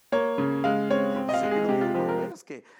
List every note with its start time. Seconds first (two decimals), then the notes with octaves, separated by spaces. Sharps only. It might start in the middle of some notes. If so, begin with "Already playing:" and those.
0.12 A#3 C#5
0.38 C#3
0.64 G#3 F5
0.90 C4 C#5
1.16 C4
1.29 D#5
1.34 F5
1.43 G#3
1.51 G#4
1.69 C3 G4
1.81 F4
1.94 F3 G4
2.08 A#4